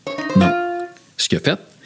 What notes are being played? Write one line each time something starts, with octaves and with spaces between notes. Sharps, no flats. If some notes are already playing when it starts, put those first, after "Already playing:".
C#5
D#4
C5
F4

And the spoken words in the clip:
Non. Ce qu'il a fait,